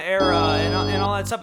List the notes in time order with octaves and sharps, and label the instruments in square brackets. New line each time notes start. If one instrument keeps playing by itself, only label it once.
[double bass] G1 [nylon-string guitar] D4 E4 E5 [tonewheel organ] G#4 F#5 G#5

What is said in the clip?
era and uh, and all that stuff.